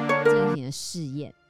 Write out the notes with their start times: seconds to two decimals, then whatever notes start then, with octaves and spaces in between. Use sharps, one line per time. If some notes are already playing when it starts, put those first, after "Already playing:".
Already playing: D3 A#3 D4
0.09 C#5
0.25 A#4